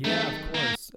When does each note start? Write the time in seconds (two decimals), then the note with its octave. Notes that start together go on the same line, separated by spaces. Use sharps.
0.05 D#3 G#3 A3 C4 D#4 G#4
0.55 A#3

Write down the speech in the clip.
Yeah, of course.